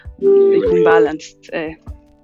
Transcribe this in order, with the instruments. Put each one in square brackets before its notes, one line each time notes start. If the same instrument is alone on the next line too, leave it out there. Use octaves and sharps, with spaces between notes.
[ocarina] G4
B4
A4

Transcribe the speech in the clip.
يكون بالانسد إيه.